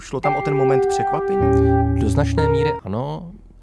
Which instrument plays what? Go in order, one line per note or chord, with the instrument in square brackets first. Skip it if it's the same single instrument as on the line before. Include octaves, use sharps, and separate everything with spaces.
[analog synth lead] G4 [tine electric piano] C7
[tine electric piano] F#5
D#2 A2 C#4
[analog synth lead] A#4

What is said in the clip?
Šlo tam o ten moment překvapení? Do značné míry ano.